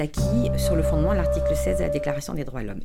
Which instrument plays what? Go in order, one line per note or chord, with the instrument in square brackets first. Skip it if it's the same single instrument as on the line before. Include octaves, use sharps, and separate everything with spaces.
[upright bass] C2 [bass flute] D5